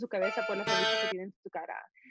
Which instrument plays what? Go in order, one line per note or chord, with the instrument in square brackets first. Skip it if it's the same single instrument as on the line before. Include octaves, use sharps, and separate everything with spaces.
[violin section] A4 [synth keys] E5 F6 D7
[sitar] A3 [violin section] D#6 F#6 G6